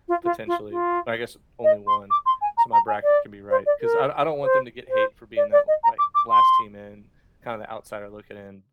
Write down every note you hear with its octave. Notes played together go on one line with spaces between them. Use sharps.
F4
F4
F4
F4
D#5
C6
D6
C6
G#5
A#5
A#5
G#5
D5
C5
D5
A#4
C5
C5
D5
D5
D#5
A#5
D6
D6
C6